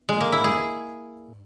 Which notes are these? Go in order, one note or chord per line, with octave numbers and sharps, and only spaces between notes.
G#3
A#3
E4
G#4